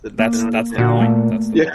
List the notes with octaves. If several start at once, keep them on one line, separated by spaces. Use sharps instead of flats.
A#3
A#2 D3 F#4
A3 A#3 A5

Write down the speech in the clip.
That That's that's the point. That's the Yeah.